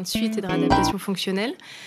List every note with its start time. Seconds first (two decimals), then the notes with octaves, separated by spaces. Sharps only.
0.15 A3
0.49 E3 C4 D4 G#4
0.70 A#1 D#3 D4 E4 B4 G5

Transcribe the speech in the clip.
de suite et de réadaptation fonctionnelle,